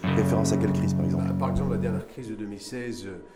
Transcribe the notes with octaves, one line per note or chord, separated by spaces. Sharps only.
F#2 C#3